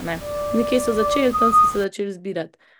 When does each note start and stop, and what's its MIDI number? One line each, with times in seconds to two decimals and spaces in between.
0.19 1.27 74
1.33 1.70 87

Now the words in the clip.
Ne? Nekje so začeli, tam so se začeli zbirati.